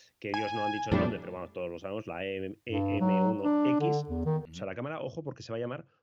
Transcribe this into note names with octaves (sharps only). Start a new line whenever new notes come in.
G#5
F2 A2 G3 D4
G2
F#3
D4
D3
E2
D#3